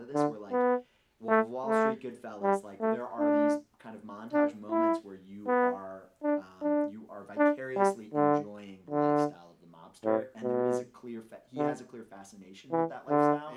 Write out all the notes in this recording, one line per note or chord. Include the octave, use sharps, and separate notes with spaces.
D3
B3
A3
A3
G3
A3
D4
D4
E4
B3
D4
D4
D4
G3
D3
D3
A2
B2
D3
E3
D3